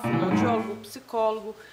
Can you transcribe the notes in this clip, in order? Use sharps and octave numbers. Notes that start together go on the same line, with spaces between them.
A#2
E3
F#3
G#2
A2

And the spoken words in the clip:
fonoaudiólogo, o psicólogo,